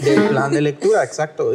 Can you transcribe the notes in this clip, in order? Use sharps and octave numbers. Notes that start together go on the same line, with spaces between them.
D#4
G#3
A3